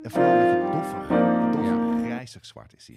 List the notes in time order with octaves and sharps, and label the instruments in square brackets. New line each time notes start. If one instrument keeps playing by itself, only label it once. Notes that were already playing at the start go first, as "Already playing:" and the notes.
Already playing: [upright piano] D#4
[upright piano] F3 C4 D#4 A#4 D5 [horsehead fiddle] F4
[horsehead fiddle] G3
[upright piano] F3 C4 D#4 A#4 D5 [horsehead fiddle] A#3
[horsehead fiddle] A#3